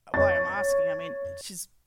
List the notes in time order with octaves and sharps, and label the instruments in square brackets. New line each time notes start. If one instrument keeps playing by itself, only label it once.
[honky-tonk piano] C#5 A6